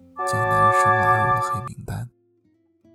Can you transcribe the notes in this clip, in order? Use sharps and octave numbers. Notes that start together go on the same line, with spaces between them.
F#4 C#5 A5 D6